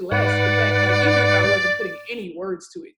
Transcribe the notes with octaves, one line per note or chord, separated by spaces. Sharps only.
G#2 B4 D5 F#5